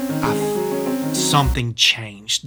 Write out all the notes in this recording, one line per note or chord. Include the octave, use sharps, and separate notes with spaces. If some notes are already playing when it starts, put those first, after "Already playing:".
Already playing: C4 C#4
D#3
G#3
G#4
F#3
C#4
C4
D#3
F#3
F#4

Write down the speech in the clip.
I something changed.